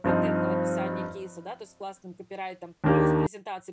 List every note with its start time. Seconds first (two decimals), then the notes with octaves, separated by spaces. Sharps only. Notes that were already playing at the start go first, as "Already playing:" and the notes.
0.04 G2 F3 C4 D#4
2.84 D#2 D#3 A#3 D4 G4